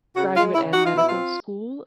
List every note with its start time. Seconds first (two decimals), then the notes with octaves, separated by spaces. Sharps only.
0.17 C#3 F#4
0.36 G#3 F4
0.55 C#3 E4
0.73 D#4 F#4
0.85 F4
0.93 B2 E4
1.08 C4 F4